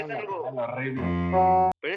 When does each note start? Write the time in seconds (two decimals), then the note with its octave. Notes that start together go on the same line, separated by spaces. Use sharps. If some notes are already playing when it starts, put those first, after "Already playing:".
0.95 F2
1.33 F#3